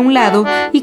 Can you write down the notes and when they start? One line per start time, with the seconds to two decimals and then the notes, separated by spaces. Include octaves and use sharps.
0.15 F#4 A4
0.44 D4 F#4